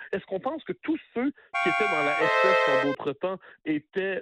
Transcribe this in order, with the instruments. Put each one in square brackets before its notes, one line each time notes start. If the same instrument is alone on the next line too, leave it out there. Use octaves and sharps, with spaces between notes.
[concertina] F5 G5 C#6
[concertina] A4 D#5 E5 [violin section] C5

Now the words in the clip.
Est-ce qu'on pense que tous ceux qui étaient dans la SS en d'autres temps étaient